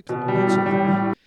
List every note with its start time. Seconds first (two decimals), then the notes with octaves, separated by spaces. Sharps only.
0.09 B2
0.28 G3
0.47 A2
0.66 G3
0.85 A2